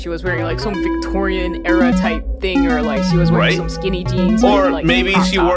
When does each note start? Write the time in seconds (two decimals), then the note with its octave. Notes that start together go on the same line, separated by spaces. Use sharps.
0.26 B2
0.38 A2
0.50 B2
0.62 C#3
0.74 E4
1.68 E4
1.81 B3
1.92 F#3
2.04 A3
2.55 C#4
2.69 B3
2.83 A3
2.96 F#3
3.10 E3
4.05 B2
4.17 F#3
4.29 A3
4.41 B3
4.53 C#4
4.64 C#4
4.88 B3
5.15 F#3